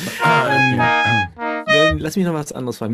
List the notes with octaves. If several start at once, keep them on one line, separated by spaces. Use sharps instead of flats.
A#3 F4 A#4
G#5
A#3 D#4 G#5
A#3 D#4
D#5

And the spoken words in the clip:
Ähm, ja. Lass mich noch was anderes fragen.